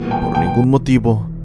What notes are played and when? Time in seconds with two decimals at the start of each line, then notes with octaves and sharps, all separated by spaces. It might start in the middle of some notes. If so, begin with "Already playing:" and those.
Already playing: A#2 G3 B3 E4 A#4
0.11 G5
0.35 G5